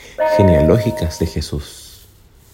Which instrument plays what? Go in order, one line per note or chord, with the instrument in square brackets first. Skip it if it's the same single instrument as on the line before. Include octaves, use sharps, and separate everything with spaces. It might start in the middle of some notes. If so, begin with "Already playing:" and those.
[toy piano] C5 D#5 A#5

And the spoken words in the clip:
genealógicas de Jesús.